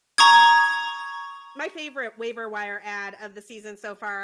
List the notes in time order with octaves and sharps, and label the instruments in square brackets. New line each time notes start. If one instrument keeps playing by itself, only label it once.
[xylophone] A#5 C#6 D#6 G#6